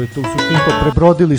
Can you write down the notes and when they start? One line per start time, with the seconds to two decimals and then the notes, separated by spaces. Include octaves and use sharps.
0.24 E4
0.38 C#4 B4
0.54 A#2 D3 E3 G#3 A#4 C#5
0.69 D#1 B1 A3 D4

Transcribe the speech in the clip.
je to u suštini to prebrodili